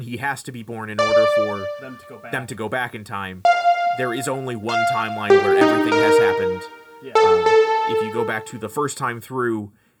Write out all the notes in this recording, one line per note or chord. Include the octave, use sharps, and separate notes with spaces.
D5
F5
F5
G4
D#4
A#4
A4
A4